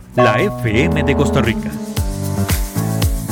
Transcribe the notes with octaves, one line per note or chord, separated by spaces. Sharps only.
B2 D#5 F#5 C#6
E2 G#3 A3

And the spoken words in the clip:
la FM de Costa Rica.